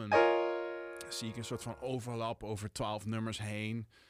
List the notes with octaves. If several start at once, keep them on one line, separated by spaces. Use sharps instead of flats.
F4 A#4 C#5 D#5 G#5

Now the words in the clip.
En zie ik een soort van overlap over twaalf nummers heen.